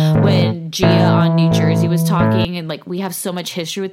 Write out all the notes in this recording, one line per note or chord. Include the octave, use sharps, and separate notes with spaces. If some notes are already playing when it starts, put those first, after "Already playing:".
Already playing: D#3
A2
A2 E3
A2
A2